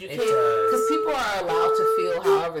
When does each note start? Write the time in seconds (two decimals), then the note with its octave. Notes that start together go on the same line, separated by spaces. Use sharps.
0.19 A4
1.48 A4
2.25 G4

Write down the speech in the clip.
You can't because people are allowed to feel however